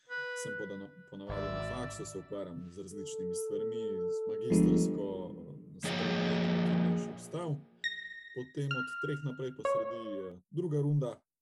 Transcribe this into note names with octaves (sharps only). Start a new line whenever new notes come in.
B4
G#1 D5 E5 E6
A4
G1 F3 G#3
F3 A#3 G#4 C#5 D#5
A#6
F6
C#5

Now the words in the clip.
Sem pa na, ponavadi na faksu, se ukvarjam z različnimi stvarmi, z magistrsko, s predmetom, ki mi je še ostal. Potem od 3 naprej pa sledi uh, druga runda,